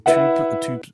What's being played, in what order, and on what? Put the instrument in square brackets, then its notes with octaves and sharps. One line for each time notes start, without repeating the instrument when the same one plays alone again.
[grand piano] E4 B4 E5 F#5